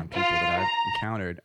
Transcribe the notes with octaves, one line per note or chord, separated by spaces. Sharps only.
F4
A#5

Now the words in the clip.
on people that I've encountered.